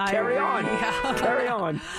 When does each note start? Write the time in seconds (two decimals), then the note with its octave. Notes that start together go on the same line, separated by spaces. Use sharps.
0.16 A2 G4
0.63 A2 B4
1.10 B2 A4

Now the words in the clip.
I Carry agree. on. Yeah. Carry on."